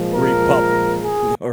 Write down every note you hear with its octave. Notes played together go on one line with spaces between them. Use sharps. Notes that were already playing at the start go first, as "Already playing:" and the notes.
Already playing: A#2 F3 G#3
A#4
G#4